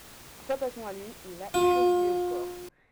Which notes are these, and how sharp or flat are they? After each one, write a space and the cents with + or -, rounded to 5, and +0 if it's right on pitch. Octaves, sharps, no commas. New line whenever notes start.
F4 +30